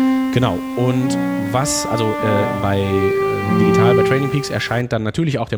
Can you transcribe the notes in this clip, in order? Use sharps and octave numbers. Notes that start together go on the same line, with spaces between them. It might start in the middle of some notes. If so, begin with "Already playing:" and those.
Already playing: C4
C4
B2 F#3 C#4
D4
B2
G3
G4
A2 F3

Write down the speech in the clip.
Genau. Und was, also äh, bei äh, digital bei Training Peaks erscheint dann natürlich auch der